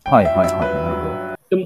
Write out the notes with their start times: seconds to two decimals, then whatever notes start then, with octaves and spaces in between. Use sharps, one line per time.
0.06 G1 G5
0.25 E5
0.35 G2 F#3
0.44 E5
0.61 G1 B4
0.89 G2 F#3